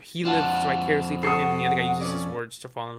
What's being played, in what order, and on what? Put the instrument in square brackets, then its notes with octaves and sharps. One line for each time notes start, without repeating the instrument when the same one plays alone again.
[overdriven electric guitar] F2 D4 [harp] F4 F#5 A5
[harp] A4 C#6 [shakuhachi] F#5 [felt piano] D#6 C7
[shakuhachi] C#4 [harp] D5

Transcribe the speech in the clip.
He lives vicariously through him, and the other guy uses his words to fall in